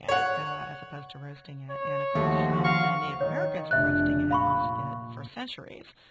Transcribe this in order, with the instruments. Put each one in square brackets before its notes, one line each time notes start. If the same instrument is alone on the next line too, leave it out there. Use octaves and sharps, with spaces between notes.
[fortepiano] C#5 F#5
[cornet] C#5
[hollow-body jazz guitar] D#2 [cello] F3 F#4 [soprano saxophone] A3
[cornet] F5 [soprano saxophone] C#6
[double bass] D#3 [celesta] C#5
[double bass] F1 D4 [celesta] E5 F#6
[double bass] A#2 [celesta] F5 B5 C#6